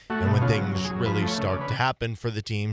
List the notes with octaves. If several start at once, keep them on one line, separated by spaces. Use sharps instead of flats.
A3 F#4
B2
C#3 F4
F#3
F#2
G#4
F#2
F3 B4
A3
C#5
C#3
D5
C#3
B4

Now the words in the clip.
and when things really start to happen for the team.